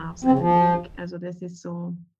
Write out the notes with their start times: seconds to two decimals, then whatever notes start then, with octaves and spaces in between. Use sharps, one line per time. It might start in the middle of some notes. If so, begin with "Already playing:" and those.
0.24 C4
0.32 C#3
0.39 F3